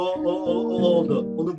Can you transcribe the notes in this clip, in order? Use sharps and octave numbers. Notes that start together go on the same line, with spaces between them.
D#4
A#3
G3
G3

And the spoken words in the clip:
o, o, o oldu. Onu